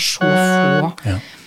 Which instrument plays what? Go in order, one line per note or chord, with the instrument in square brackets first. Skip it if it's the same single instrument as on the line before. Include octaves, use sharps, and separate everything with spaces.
[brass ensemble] F#3 [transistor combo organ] C#5 F#5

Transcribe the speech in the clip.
så få Ja.